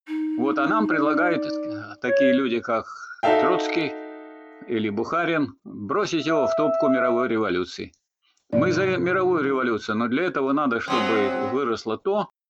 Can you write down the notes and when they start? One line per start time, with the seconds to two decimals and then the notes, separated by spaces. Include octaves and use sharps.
0.07 D#4
0.90 D5
2.08 C#5
3.23 D#4 F#4 A4 E5 F5 G5
6.21 E5
8.53 C2 F2 G#2 D5
10.88 F#2 F#3 C4